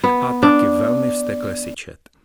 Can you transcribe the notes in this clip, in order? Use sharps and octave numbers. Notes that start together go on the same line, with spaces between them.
B3
D4